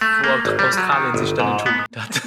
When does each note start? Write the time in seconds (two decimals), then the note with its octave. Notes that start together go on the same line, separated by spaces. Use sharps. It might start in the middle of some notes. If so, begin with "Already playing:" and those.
0.01 A3
0.24 A#3
0.45 G#1
0.59 G3
0.77 F#3
0.92 D#3
1.14 G1
1.40 G#2
1.66 B3